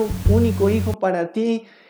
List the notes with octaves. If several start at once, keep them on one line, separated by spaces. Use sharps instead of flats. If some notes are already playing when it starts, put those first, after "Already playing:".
F#2
F#2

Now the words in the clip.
único hijo para ti